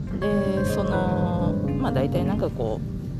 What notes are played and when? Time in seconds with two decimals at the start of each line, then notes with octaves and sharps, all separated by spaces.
0.22 G#3 C#5
0.45 G2
0.57 C5
0.69 G#3
0.93 E3 B4
1.17 G1
1.40 G2
1.64 C#3
1.88 A#3
2.12 C#3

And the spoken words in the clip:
でそのまあ大体なんかこ